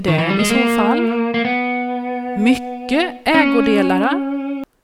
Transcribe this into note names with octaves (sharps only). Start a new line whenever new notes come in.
D#3
E3
G3
G#3
A#3
A#3
B3
C#4